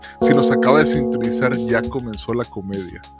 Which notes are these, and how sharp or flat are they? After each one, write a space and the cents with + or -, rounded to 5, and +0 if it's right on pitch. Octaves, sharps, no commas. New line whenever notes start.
A#3 -25 F#4 +0 B4 +0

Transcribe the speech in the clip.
si nos acaba de sintonizar, ya comenzó la comedia.